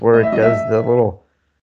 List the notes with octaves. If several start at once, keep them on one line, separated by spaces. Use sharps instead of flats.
A2 D#5
E5
F#3 A3 D#5
E5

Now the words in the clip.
where it does the little,